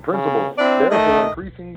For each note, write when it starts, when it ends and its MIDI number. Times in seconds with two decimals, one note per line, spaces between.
0.13 0.48 49
0.59 0.85 60
0.59 0.78 62
0.59 0.78 64
0.59 0.78 74
0.90 1.30 51
0.90 1.28 57
0.90 1.30 75